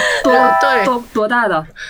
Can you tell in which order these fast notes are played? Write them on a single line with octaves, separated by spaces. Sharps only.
E5 A6 G5 B5 E6